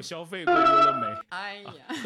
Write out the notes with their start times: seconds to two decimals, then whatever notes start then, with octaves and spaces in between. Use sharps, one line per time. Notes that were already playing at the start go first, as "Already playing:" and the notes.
0.47 F4
0.56 E4
0.64 E5